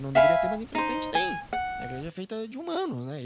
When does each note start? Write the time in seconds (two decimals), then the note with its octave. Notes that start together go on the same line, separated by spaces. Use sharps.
0.15 E5 F5 G#5 B5
0.75 D#4 C5
1.15 G#5
1.53 F#5